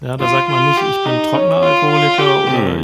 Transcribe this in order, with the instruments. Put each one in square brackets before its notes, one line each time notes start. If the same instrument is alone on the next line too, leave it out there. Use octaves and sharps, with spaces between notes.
[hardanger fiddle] F4
F4
G4
D#4
C#4
F4
F4
G4